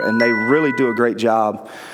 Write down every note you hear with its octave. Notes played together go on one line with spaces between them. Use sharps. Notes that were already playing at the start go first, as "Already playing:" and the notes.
Already playing: B5 F#6
B6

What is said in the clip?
And they really do a great job